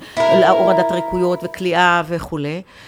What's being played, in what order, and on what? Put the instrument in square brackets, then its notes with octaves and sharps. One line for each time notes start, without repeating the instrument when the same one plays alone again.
[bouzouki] E4 A#4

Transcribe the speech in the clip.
להורדת הריקויות וכליאה וכולי,